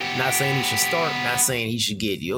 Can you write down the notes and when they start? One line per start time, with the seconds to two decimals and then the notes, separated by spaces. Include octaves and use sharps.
0.01 B3 G4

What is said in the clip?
Not saying he should start, not saying he should get you.